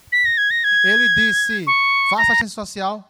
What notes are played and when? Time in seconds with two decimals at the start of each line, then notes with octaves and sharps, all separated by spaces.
0.12 B6
0.25 A#6
0.38 G#6
0.51 A#6
0.64 G#6
1.67 C#6
2.18 A#5